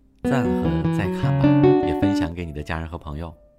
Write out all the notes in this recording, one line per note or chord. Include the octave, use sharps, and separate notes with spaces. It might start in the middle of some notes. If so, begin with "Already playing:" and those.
B3
F#3
E3
E3
F#3
C#3
D4
F#4
D4
D4